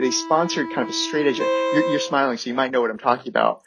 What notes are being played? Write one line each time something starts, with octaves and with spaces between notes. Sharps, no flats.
E4
C5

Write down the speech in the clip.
They sponsored kind of a straight edge. You're, you're smiling, so you might know what I'm talking about.